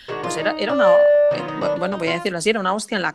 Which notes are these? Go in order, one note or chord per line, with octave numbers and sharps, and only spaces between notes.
D#3 G#3 D4 F#4
F4
D#4
D4
D#3 F#3 B3 D#4
F4
D#4
D4
D4
D#4
F4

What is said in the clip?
pues era, era una, eh, bueno, voy a decirlo así, era una hostia en la